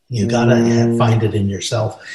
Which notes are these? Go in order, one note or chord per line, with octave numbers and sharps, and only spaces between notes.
A#2